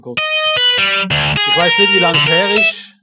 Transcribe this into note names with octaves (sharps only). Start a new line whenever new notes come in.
D#5
B4
G3
D2
G#4
A#4
D3
A#4
E5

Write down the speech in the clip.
Gott? Ich weiß nicht, wie lange es her ist,